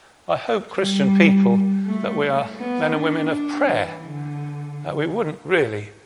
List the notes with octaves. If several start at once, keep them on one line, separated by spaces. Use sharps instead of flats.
G3
A3
B3
D4
D4
E3
D3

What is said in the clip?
I hope, Christian people, that we are men and women of prayer. That we wouldn't really